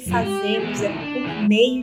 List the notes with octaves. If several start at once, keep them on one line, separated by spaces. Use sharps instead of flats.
F#2 F4
G4
B3 G#4
D2 E3
D4
E3 G#4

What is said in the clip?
fazemos é por meio